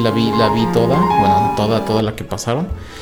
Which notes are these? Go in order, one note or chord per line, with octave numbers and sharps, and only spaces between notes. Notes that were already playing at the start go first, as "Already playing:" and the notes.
Already playing: C6
C#3
G#3
C6
G#3 A#5
F3
G#3
G#3 C6
A#5
C#3 G#5
G3
G3
G3
G3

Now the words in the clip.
la vi, la vi toda, bueno, toda, toda la que pasaron.